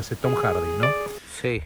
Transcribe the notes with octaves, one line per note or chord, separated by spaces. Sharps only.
G#4
D5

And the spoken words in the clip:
hace Tom Hardy, ¿no? Sí.